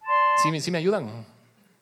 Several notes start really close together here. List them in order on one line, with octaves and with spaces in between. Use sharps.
A5 C6 D5